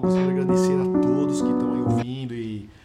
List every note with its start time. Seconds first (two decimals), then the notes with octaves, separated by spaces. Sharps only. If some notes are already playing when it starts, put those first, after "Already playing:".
0.03 F#3
0.49 F#3
0.94 D4
1.40 B3
1.86 A#2